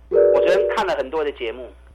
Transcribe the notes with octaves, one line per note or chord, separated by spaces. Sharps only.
F#4 G#4 A#4 B4 D5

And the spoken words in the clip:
我昨天看了很多的节目，